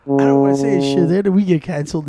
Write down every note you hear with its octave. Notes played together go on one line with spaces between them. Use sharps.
C#3
C#3